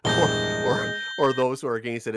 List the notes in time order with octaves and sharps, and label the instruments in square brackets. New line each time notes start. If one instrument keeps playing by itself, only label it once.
[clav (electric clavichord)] A#1 E2 G2 [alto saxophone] G#3 [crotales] G6 A#6 G7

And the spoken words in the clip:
or or or those who are against it.